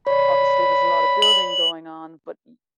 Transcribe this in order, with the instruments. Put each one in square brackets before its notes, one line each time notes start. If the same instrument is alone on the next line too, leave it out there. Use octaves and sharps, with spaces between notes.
[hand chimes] C#5 D5 [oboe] B5
[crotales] F#7